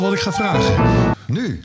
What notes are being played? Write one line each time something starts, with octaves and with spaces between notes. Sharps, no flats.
A#4
G5
C2 A3 C#4 B4
B1 A#2 E3 A5
G2 F#4